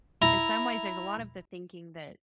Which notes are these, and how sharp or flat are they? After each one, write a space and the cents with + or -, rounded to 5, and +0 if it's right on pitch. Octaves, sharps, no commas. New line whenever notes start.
E4 +0 A#5 +0